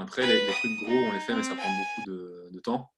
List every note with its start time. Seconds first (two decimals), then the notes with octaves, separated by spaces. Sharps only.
0.20 B4
0.49 D#6
0.86 D#4
1.29 C4
1.59 G#5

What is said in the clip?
Après, les, trucs gros, on les fait, mais ça prend beaucoup de, temps.